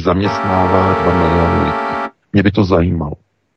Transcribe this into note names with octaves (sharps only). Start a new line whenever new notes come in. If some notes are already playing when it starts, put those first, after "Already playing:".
A3 A#3 C#4 G4 A4 A#4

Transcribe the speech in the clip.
zaměstnává 2 miliony lidí. Mě by to zajímalo.